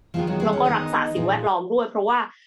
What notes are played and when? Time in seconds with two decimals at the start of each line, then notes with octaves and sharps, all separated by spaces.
0.14 D#3 F3 G#3 B3 F4
0.27 F#3 F#4
0.40 G#3 G#4
0.53 C#4 C#5
0.65 D#3 G#3 B3 D#4 D#5
1.16 A#2 F3 G#3